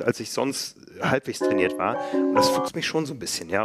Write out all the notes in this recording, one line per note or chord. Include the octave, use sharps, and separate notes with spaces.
D4 F#4 C5 D#5
E5 C#6
C#5 D5 G5 G#5 C#6
C#4 D#4 F#4 D5
C5 C#5 G#5 A#5 B5
F#5 G#5 C#6 D6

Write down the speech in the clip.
als ich sonst halbwegs trainiert war. Und das fuchst mich schon so ein bisschen, ja.